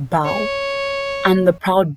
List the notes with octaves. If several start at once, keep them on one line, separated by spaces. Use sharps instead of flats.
C#5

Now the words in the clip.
bow and the proud